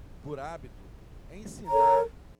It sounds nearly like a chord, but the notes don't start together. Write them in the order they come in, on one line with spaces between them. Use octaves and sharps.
A#5 C#5 A4 A#4